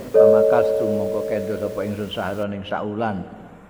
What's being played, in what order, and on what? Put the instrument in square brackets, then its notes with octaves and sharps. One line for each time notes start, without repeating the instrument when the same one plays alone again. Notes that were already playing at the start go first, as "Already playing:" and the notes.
[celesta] A4 C#5 D#5